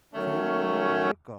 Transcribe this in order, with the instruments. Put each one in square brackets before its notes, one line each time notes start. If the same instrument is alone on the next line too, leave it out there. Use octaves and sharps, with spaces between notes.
[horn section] D#3 F#3 A3 C#4